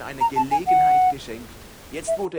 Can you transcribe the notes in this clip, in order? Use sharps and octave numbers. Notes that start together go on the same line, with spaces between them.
A#5
A5
G#5
F#5
E5